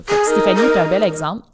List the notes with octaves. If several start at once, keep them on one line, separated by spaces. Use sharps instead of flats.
G#4
D#4 A#4
A#4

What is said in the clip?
Fait que Stéphanie est un bel exemple.